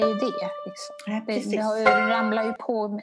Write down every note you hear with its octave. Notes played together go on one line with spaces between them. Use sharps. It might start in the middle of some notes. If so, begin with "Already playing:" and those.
D5
C5 F#5 F6 C7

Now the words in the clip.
är ju det. Liksom. Ja, det, det har ju, ramlar ju på